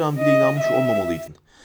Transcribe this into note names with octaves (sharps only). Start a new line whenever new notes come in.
D#5
E5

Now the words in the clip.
an bile inanmış olmamalıydın.